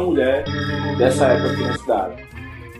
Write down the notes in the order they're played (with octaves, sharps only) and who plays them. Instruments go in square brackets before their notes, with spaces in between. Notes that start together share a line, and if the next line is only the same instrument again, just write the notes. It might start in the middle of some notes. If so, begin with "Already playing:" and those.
[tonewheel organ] G2 C#3 D4 A4 G#6 A#6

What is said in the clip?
mulher dessa época aqui na cidade.